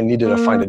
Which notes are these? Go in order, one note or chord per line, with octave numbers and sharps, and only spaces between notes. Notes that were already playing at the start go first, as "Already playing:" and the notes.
A#3